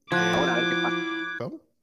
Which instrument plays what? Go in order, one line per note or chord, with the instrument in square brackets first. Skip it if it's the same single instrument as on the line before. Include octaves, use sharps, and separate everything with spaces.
[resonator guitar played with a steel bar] F3 [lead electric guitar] E4 F#5 [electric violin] D6 [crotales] F#6 G#6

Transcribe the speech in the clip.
Eh, ahora a ver qué pasa. ¿Cómo?